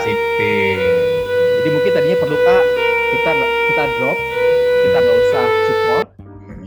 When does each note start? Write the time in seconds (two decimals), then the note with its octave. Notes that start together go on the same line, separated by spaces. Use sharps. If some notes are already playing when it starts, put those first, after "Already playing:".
Already playing: A#4
0.76 B4
1.27 B4
2.29 B4
2.79 A#4
4.32 B4
5.34 A4